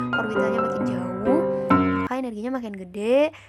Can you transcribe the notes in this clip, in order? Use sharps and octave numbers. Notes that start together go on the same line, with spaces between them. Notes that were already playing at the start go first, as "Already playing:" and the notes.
Already playing: B2 D#6
F6
G3 C4 F6
E6
B2
G3 C4
F#2 E6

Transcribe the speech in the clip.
orbitalnya makin jauh maka energinya makin gede